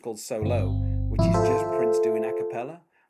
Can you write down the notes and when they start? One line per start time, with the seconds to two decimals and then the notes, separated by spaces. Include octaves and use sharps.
0.42 G1 C4
1.18 G#1 F2 E4
1.34 F4 A4 C5 E5